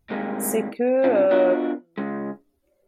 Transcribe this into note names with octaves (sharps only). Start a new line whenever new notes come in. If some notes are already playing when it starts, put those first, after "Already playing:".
A2 C3 D#3 G3 G#3 A#3
C3 C#4 D4 F4
B3 D4 F4 F#4 A#4 D#5
C#3 G#3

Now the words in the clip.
c'est que